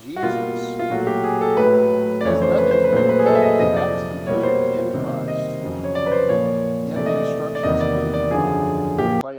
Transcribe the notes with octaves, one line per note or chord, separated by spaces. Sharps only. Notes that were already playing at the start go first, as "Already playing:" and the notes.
F#4
B2 G3 A#3 F4
F4
A#2 F#3 A3 F#4
G4
G#4
A4
A2 F#3 A3 B4
D5
F2 C#3 E3 A3 C#5
C5
B4
C5
B4
A#2 F#3 A3 C5
B4
G#4
A4
E5
D#5
F2 C3 F3 D#5
D5
B2 G3 A#3 C#5
C5
C3 D#3 G3 A#3
D#5
F2 C#3 F#3
C#5
D5
B4
C5
A#2 F3 A#3 C#5
C3 E3 A3 D5
D#5
D5
D5
E2 C3 D#3 G3 A#3 D#5
D5
D5
F#2 D3 F3 G#4
A#2 F3 A#3 G4